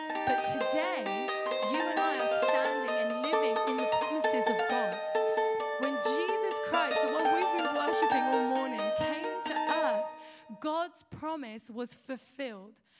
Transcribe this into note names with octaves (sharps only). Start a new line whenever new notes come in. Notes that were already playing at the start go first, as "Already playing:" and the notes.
Already playing: D#4
A5
G4
G5
D#5
G5
C5
D#4
G4
D#5 D#6
C6
C5
C6
D#4
A5
G4 G5
G5
D#5
F5
C5
A5
A4 A5
D#5
D#5
D#6
A4 D6
A4 D#6
D6
D#5
A#5
D#5 C6
A4 A5
A4 A5
F5
D#5 G5
D#5
A4
A4
D5
D5
A4
A4
D5
D5 F5
D#5
A4
D#5
A4
G5
D5 A5
F5
D5
F5
A4
G5
A5
D#4 G5
A#4
D#4
D#5
D#4
A#4
D#4 A#5
A5
D#5 A#5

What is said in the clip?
but today, you and I are standing and living in the promises of God. When Jesus Christ, the one we've been worshiping all morning, came to earth, God's promise was fulfilled.